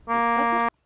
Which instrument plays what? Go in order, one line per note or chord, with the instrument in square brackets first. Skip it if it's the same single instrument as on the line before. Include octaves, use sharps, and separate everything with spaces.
[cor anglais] A#3